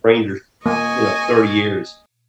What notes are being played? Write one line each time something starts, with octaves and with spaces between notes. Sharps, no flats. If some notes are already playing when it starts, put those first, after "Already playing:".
A#3 D#5 G#5 C#6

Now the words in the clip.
Ranger, you know, 30 years.